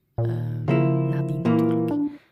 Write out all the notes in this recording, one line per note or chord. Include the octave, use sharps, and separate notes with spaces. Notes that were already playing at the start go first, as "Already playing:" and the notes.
A#2
C#3 F3 A#3 E4
A#2 E3 A#3 E4
D4